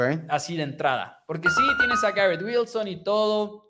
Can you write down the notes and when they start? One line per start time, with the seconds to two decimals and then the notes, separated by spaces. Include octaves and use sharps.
1.46 F6
1.57 E6
1.68 F6
1.80 F#6
1.91 D#6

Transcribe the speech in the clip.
Así de entrada. Porque sí, tienes a Garrett Wilson y todo.